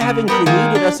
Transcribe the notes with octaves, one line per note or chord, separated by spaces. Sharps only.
C#3
G3 B3 A#4
D#3 G#3 A#3 D#4 G#4
D4